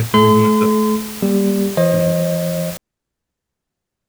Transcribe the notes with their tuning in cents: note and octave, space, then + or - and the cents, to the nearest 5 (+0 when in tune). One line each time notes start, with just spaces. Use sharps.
A3 -35 A4 -40 C6 -35
G3 +0 A#3 +20 G4 +15
E3 +40 C5 +40 D#5 +0